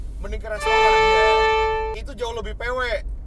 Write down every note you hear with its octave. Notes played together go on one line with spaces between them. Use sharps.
A4 D5